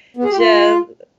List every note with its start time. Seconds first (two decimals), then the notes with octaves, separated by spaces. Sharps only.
0.17 B3
0.24 G#4
0.31 G4
0.38 F4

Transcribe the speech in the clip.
že